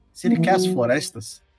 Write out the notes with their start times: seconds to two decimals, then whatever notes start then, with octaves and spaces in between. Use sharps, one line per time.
0.25 A#3
0.36 E3
0.48 F#3